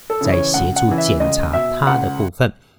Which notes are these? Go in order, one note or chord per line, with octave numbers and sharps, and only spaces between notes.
A4
C#3 E3
C#5
C#2 F#5
F#5
C#3 E3
E5
C#2 D#5
B2 E5
C#2 F#5